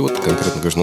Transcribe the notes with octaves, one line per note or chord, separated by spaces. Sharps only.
B2
G2
F#3
C#3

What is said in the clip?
вот конкретно говоришь, но